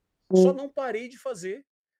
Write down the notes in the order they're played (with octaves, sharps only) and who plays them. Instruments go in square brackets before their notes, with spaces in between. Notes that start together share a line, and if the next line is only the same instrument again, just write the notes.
[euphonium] F#3